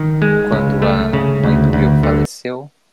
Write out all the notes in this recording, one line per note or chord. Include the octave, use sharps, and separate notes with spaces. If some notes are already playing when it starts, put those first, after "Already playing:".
Already playing: D#3
G#3
C#2
A3
C#3
D2
D2
D3